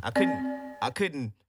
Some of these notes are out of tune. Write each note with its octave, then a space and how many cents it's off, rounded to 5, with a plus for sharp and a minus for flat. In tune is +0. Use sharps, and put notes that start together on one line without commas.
C4 +0 D5 +0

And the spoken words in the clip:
I couldn't. I couldn't